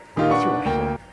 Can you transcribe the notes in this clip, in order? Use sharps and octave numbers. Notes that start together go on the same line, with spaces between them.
A#2 D#3 D#4 F4 G4
D4 B4 F#5 C#6
D2 A#3 G5